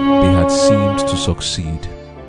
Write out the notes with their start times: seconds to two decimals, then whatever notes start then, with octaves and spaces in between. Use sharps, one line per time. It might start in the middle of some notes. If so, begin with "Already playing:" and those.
Already playing: C#4
0.55 C#4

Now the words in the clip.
they had seemed to succeed,